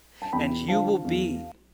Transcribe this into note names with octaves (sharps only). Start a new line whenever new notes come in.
A5
E2 G5 B5
D3 F3 F5 A5
E2